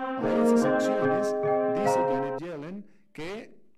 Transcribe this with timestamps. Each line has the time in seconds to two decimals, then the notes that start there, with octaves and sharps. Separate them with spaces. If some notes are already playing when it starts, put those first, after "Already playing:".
Already playing: C4
0.21 A#3 D#4 G#4 C5 D#5
0.62 C4 D#4 G#4 C5 D#5
1.02 G#4 D#5 G5
1.43 C4 G#4 D#5 G5
1.84 G#4 C5 F5 A#5